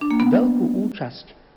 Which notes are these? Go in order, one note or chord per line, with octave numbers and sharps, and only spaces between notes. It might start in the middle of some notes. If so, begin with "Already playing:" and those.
D4
A#3
B3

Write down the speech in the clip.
veľkú účasť